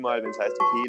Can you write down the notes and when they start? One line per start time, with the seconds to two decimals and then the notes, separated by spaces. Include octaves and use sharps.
0.08 C#5
0.26 F#4
0.43 B4
0.60 F#4 A5 C#6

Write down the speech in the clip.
mal, wenn es heißt, okay,